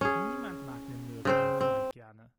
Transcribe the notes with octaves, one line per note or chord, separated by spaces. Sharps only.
C#4 G#4
C#3 C4 C5
C4